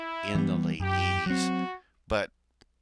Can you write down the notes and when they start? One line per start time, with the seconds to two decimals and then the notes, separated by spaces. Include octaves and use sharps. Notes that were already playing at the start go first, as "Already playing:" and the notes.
Already playing: E4
0.35 E3 G3 B3
0.80 F#2 G4
1.26 F#3 C4 F#4